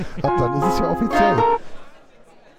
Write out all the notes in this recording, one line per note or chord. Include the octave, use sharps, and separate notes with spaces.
F4 G#5
C4 G#4 B5
D#4 F4 C#5
A4 A#4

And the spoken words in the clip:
ab dann ist es ja offiziell.